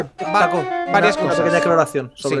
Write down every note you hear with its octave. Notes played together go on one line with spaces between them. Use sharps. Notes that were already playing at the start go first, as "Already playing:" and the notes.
F#5
D#4 G5
F4
F#4 F#5
F4
C#4 F5
D4 D#5
D#4 D#5
D4 C#5
C5
C#5